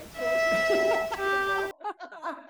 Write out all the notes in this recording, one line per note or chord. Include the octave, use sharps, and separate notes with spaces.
E5
G4